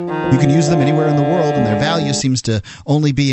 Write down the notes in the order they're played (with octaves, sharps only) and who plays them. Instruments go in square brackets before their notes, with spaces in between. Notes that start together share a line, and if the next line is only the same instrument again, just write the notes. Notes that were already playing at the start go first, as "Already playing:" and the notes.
Already playing: [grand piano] F3
[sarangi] D#3
[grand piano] F3
[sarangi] D3
[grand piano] F4
F4
G#3
G#3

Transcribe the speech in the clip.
You can use them anywhere in the world, and their value seems to only be